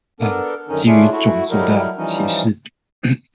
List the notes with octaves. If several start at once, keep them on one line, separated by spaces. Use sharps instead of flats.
B3 D4 A4 A#4
F#2 D3 D#3 C#4 D#4
A3 C#4 D4 E4 F4 G#4
A3 E4 F#4
F#3 G3 A3 D#4 E4 A#4
E3 F3 G3 C#4 D#4